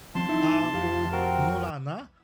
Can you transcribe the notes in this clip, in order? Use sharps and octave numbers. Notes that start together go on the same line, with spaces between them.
F3 C4 A5 C6
D#4 E4 E5
F2 G4 F5
C4 F#4 A#4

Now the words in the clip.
A Mhm. u Nolana,